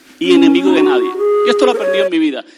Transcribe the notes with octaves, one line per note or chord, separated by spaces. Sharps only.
C#4
C#4
D#4
F#4
G#4
A#4
C#5